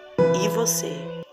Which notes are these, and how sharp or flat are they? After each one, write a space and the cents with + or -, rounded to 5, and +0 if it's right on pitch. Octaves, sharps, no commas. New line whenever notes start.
E3 +30 B4 +0